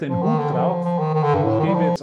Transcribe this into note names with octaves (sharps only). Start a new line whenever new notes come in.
F3
D#3
D3
F3
F3
D#3
D#3
D3
G2
A2
D#3
G3
F3